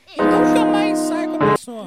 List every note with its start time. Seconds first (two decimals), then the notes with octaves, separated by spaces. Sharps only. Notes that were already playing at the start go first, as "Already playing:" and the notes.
0.19 F3 G#3 B3 D#4
1.40 D3 G#3